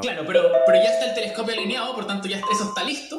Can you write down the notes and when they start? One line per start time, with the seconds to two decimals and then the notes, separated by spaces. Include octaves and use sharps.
0.35 C5
0.53 E5
1.58 F#4
2.43 C6